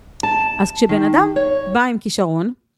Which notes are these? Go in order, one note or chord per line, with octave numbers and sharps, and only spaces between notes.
A5
D#3
C#5